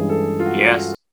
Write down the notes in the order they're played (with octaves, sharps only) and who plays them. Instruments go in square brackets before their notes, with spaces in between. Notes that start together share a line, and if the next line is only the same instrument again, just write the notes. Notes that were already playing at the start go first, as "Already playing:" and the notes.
Already playing: [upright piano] G2 E3 G#3 C#4 [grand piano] G#4
[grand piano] A4
F4
F#4